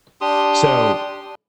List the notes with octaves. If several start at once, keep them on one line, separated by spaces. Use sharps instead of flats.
D4 G4 C6 D#6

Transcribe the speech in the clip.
so